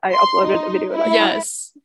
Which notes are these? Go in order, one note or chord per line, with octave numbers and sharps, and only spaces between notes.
C6
D#4
E4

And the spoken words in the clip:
i uploaded a video like that. Yes.